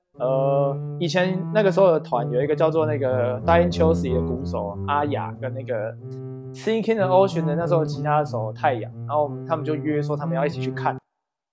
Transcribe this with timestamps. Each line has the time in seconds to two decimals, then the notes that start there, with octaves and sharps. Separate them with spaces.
0.19 D3
1.16 E3
2.13 D3
2.45 D3
2.77 A#2
3.10 A2
3.42 F2
3.74 F2
4.07 E2
4.39 F2
4.72 G2
5.04 A2
5.37 A#2
6.01 C3
6.98 C3
7.31 E3
7.63 D3
7.96 D3
8.28 A#2
8.60 A#2
8.92 A#2
9.25 C3
9.57 C3
9.89 D3
10.22 E3
10.54 C3